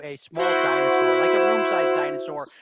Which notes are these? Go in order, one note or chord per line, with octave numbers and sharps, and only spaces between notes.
E4 F#4 C5